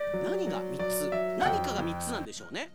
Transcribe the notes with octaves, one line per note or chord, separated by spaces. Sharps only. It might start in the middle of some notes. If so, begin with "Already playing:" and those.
Already playing: D5
F#3
F#3
F#3 D5
F#3 E5
F#5
F2 G5
F2